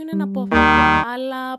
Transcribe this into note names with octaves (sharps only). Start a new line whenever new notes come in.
G3
D#2 D#3 G3 A#3